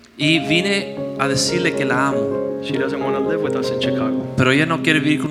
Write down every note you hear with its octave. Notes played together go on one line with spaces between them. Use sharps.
C#3 D#5
F5
G#3
D#5
G#3
C#4
C#3 C#5
G#3
C5
C#3
A#4
C#3
G#3 C#5
C#3 D#5
G#3 C#5
C#4 C5
C#4
C#3
A#4
G#3
G#4
G#3
G#3 C5
C3 A#4
C3 C5
C3 C#5
C3
C3
C3
C3
G#3
C3